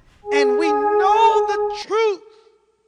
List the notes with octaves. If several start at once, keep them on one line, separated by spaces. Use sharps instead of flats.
G#4 G#5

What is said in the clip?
and we know the truth